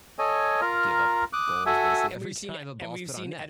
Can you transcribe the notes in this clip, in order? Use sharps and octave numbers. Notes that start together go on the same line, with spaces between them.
A4 C#5 D#5 G#5
F4 A#4 A#5
D6 D#6 F#6
F#4 A4 E5 G#5